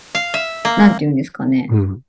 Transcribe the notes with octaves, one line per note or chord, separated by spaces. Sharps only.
F5
E5
A#3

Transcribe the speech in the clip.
なんていうんですかね。